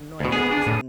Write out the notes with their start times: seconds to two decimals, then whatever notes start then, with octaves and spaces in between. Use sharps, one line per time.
0.20 D2 B2
0.32 B3 G#4
0.51 D4
0.67 A2